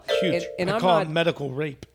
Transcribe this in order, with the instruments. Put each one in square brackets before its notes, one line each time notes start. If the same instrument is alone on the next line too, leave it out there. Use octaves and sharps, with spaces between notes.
[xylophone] A4 A#4 C5 D5 E5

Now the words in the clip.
Huge. And, and I I'm call not, it medical rape.